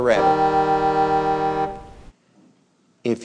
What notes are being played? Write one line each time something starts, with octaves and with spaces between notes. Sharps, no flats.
D#3 G3